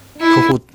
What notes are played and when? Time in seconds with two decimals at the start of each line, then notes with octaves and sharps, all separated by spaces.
0.21 E4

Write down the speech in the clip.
客户